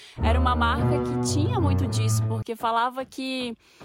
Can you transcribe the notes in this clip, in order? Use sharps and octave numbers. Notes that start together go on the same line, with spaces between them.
D#2
B2
G2
F#2
A2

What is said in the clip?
era uma marca que tinha muito disso, porque falava que.